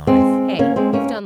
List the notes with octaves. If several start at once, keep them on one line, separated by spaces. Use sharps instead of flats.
G#3 C4
A#3 C#4
G#3 C4
A#3 C#4